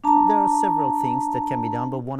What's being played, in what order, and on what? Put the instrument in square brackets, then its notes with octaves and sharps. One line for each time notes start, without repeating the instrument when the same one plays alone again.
[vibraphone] D4 A5 A#5